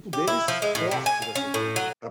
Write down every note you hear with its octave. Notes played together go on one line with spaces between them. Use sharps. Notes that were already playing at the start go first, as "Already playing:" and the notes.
G4
E4
F3
G#3
A2
C3
G#5
F5
C#4
A2
F#3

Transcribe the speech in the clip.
poderes fortes a CPI para